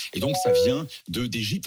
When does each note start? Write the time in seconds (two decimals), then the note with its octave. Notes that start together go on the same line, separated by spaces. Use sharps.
0.22 C#5
0.33 F#5
0.45 B4